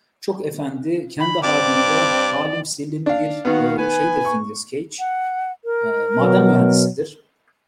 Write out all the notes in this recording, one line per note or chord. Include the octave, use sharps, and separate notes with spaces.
B5
G2 C4 D5 D6
D4 F5
D#3 B3 F#4 F5 F#5
B4 G#5
C#6
F#5
A#4
B2 F#3 B3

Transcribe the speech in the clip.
Çok efendi, kendi halinde halim selim bir e, şeydir Phineas Cage. E, maden mühendisidir.